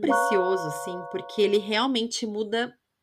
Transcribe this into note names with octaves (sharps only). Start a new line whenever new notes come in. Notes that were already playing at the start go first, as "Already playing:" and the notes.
B4 C#5 F5 A#5 C#6 F#6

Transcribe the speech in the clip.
precioso, assim, porque ele realmente muda